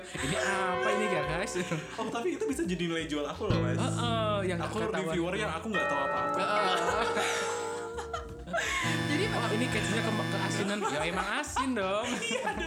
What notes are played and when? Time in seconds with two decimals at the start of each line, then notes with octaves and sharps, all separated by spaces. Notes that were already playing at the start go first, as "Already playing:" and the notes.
0.16 F#4 C5
3.50 A2 E3
5.74 F3 D4 G#4 D5 D#5 E6
6.56 A#4 B4 D#5 F#5
8.84 A#2 E3 A6